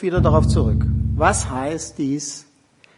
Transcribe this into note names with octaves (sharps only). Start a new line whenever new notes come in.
C#2 F#2 A2